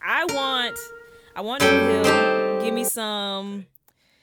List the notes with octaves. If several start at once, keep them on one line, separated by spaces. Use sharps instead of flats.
A#4
F#2 G3 A4 G5
C4 D#4 G4 A5